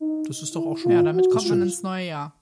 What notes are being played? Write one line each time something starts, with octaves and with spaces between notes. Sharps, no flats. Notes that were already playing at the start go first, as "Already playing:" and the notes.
Already playing: D#4
E4
F4
F#4
F4